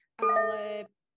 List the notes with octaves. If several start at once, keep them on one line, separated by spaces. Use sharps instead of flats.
A4
F5
E5